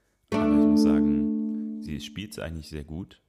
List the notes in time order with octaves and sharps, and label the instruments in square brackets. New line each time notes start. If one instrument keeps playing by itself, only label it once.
[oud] A3 D4